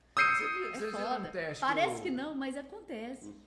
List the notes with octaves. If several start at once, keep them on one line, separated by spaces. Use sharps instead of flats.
D#6 E6 G6 C7 C#7 D#7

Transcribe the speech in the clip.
Você viu, É vocês viram foda. um teste Parece o- que não, mas acontece.